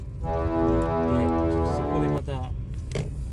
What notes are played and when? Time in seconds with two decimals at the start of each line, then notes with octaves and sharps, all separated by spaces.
0.22 E2 E3
1.63 D2 D3